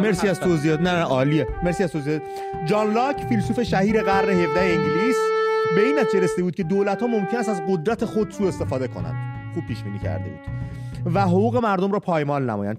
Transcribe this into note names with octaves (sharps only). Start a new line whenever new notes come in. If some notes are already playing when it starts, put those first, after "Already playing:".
Already playing: F#4
G3
G3
F#3
A3
G3
A4
G4
G4
C#3
C#3
B2
D3
E3
G3 A4
F#3
E3
F#3
G3
F#3
G3 G4
G3
A3 E4
G3
D4
E2
F#2
G2
A2 C#4
B2
A2
A2
G2
B2
C#3
B2
B2
A2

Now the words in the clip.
مرسی از توضیحات. نه نه عالیه. مرسی از توضیحات. جان لاک فیلسوف شهیر قرن 17 انگلیس. به این نتیجه رسیده بود که دولت ها ممکن است از قدرت خود سوء استفاده کنند. خوب پیش بینی کرده بود. و حقوق مردم را پایمال نمایند.